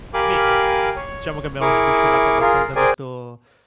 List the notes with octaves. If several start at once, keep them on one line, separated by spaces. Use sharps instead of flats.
G4 A#4 F5 G#5 B5 D6
C#5
E4 G#4 A#4 C#6 D6
F4 G#4 A#4 F5
G#4 A#4 C5 D5 G5 G#5